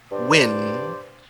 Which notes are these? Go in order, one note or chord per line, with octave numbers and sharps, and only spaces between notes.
G2 C5 D5